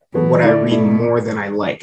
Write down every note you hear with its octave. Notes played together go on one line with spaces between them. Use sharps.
E3 F#3 B3 F#4 A4
D3 A3 E4 D5
B2 A3 E4 D5